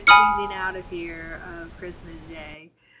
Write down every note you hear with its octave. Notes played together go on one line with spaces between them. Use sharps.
G#5 B5 D#6 F6 C#7